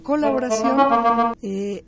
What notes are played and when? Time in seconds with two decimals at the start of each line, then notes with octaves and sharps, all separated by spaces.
0.23 A3
0.50 A3
0.63 A#3
0.77 C#4
0.90 A#3
1.04 A#3
1.17 A#3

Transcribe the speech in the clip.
colaboración eh,